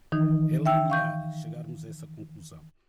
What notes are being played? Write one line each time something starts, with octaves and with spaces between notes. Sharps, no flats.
D#3 E3 D#4
E5 G5 E6
F5 C#6 G6